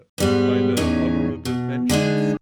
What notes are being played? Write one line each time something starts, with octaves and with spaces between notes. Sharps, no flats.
G#2 G3 B3
E2 A2 C#4 D#4
B2
D3 G#3 D4 D#4